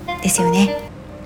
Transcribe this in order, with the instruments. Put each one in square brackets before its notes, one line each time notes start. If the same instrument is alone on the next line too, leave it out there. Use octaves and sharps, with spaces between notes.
[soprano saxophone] F4
[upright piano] A#4
[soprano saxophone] D4